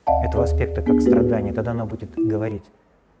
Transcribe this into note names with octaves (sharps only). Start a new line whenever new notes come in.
D2 D5 D#5 F5 F#5 A5
D#2 G#4 D5
B3 D4 G#4
A3 B3 F#4 G4 B4
E4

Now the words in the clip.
этого аспекта как страдание, тогда оно будет говорить.